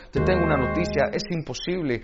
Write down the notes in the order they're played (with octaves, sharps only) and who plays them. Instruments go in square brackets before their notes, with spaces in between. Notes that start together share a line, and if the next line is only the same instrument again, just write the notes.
[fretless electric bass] D#2 [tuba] G#3 [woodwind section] C4 F#4 C5